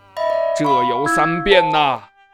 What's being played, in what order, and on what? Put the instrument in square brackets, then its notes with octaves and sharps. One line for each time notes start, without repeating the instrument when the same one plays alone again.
[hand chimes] D#5 E5 B5
D5
[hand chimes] F5 C#6 [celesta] B5
[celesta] E4 E6 G#6
C5 A5